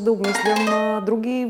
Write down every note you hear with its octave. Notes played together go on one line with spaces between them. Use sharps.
F5
A#5
G#5
C5
D#5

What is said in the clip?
да обмислям а, други